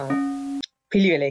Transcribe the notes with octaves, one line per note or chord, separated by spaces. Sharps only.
C#4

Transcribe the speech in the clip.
පිළිවෙල.